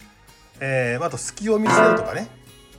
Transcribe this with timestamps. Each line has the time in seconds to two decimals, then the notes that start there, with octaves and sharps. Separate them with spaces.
1.66 B2
1.69 F3
1.73 G3
1.77 A3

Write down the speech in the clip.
えー、あと隙を見せろとかね。